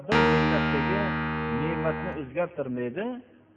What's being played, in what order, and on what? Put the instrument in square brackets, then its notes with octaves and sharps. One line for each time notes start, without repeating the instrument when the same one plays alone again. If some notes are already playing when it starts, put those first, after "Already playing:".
[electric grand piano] D#2 A#4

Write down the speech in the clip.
bir millatdagi ne'matni o'zgartirmaydi.